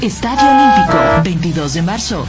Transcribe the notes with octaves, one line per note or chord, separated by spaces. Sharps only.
C4 G#5
A#3 D4 E4 E5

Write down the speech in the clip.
Estadio Olímpico, 22 de marzo.